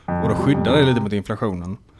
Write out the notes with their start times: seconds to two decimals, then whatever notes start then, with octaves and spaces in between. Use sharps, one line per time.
0.08 F2
0.23 C3
0.39 G3
0.54 F2
0.69 C3